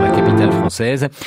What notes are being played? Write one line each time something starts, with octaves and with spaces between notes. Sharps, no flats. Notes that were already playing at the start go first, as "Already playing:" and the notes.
Already playing: A2 G4
F3 A3
A2
F3 A3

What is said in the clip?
la capitale française.